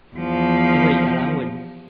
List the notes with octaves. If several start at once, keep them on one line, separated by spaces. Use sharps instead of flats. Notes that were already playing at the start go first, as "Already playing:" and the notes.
E2 F3